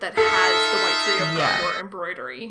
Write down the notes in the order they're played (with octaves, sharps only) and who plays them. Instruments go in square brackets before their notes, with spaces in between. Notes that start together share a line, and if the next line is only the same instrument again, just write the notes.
[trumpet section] D#4 F4 E5 [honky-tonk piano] A4
[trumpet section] A4 D#5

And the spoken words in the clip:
that has the white tree of Yeah. Gondor embroidery.